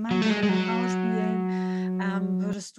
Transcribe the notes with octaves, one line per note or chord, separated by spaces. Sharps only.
F#3
A3
G#3
G#3
F#3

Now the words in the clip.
Mann, mit deiner Frau spielen, ähm, würdest